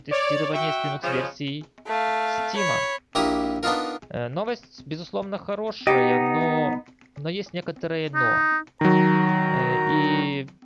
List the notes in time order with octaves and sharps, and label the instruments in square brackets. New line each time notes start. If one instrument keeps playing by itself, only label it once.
[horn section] C#5 D5
F#4 E5 G5
C#3 F3 G#3
[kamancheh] A3 F5
C#5 B5
[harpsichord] A#1 A#3 E4 G4 A#5 D#6
B3 D4 D#4 F4 A#4
[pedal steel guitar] B3 D#4 D#5 [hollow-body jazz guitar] G4
[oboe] D#4
[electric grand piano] D#3 F#3 [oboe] A#5